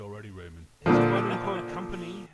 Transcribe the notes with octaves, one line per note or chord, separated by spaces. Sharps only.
A#2 D3 F3